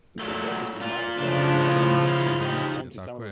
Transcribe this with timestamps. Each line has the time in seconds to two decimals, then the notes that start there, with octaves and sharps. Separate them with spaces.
0.19 A#2 F#3 A3
0.81 A#2 F4
1.18 C#3 F3 A3 D4
1.60 A2
2.09 D#3 E4 F5
2.41 D#4 G4